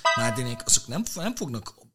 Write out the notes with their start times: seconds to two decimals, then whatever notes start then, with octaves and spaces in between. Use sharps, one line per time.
0.05 E5 B5 D#6 G6 B6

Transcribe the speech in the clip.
Márdinék, azok nem, nem fognak